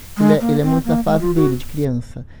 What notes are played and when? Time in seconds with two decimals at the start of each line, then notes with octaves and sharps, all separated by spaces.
0.17 G#3
0.41 A#3
0.63 C4
0.85 A#3
1.06 G#3
1.21 F4
1.36 F#4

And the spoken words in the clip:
ele é, ele é muito da fase dele, de criança.